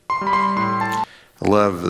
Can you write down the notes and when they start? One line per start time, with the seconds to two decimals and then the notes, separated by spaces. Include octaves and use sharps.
0.10 C6
0.21 G3
0.27 B5
0.33 C6
0.56 A2 C6
0.81 A5